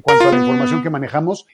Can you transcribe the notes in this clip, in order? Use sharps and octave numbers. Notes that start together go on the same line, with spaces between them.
A#4
F4
B3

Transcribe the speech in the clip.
cuanto a la información que manejamos